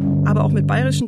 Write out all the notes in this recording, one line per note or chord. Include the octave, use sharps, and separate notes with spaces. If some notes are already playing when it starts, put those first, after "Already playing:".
Already playing: G2 D3 G3 C#4